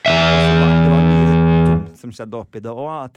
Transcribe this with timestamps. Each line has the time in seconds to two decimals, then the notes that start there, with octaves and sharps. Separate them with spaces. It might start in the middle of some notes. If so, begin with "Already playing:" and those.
0.06 E2 E3 E5